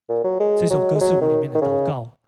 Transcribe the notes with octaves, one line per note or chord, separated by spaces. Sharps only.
A#2
F#3
G#3
F#3
G#3
F#3
D#3
D#3
C#3